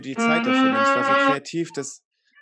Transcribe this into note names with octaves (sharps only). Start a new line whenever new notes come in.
A#3
C4
C#4
C#4